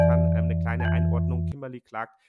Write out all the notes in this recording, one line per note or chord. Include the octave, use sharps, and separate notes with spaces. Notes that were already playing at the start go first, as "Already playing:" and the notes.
Already playing: F2 E3 D5
F2 E3